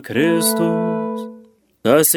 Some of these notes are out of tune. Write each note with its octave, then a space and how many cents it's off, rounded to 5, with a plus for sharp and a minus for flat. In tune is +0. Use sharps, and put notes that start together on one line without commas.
A3 +10 B4 +0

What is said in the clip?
Kristus. Kas